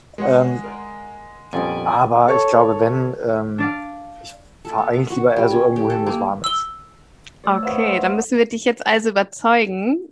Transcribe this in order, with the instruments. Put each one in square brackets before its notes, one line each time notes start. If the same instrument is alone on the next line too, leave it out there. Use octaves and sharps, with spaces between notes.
[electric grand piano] G#3 G#4 F#5 [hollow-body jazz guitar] A#4 C#5
[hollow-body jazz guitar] A#4 D5
[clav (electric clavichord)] F2 [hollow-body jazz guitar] A#2 G3 C#4 [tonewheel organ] B3 D5 G#5
[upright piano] A4 C#5
[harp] D4 D5 F5
[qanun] A4
B3
A#5
F#4
G3
C#4
G4
A4
A#3
[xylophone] E6 G7
[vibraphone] A3 G#4 E6 [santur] C#5 D5
[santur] A#3 B3 C#5 [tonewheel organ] C5 E5 F5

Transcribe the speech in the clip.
Ähm, aber ich glaube, wenn, ähm, ich fahre eigentlich lieber eher so irgendwo hin, wo es warm ist. Okay, dann müssen wir dich jetzt also überzeugen.